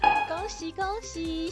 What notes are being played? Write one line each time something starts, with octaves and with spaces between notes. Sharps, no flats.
G#5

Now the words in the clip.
恭喜恭喜！